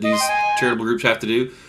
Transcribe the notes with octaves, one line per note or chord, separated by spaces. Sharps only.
D#5
C6
G5
G#5